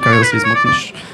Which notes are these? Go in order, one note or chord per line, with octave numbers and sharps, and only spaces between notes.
D5
C#5
B4
A#4
C#5
D5
D5